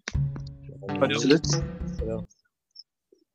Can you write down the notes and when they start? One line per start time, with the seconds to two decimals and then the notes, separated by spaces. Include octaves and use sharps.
0.15 C#3
0.89 D3
1.44 D3
1.53 E3
1.62 F3
1.80 F3
1.99 F3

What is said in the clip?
Absolutt. Ja.